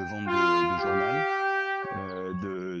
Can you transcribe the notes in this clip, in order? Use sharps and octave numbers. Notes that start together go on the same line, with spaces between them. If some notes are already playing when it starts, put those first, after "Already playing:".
Already playing: G5
F4 F5
G4 F5
G5
C#5